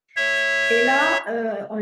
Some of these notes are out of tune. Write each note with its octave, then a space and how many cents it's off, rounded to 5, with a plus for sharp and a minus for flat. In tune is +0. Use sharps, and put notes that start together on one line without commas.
C#5 -15 E5 +0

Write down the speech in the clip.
Et là, euh,